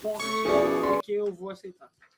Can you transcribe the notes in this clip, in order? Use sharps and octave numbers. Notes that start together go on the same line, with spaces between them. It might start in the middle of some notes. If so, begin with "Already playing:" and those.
A3 C#5 C#6
B2 F3 C#4 E4 G#4 D5
C#4 D4 C6